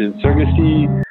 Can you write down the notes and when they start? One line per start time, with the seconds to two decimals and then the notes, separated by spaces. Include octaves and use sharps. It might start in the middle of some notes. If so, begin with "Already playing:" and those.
Already playing: G#3
0.24 E2 C3
0.58 D2 C#3 G#3
0.67 G3
0.75 F#3
0.84 G3